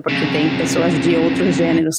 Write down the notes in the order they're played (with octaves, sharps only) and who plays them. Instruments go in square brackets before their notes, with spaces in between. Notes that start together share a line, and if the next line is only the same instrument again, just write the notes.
[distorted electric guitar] F2 C#3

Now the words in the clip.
porque tem pessoas de outros gêneros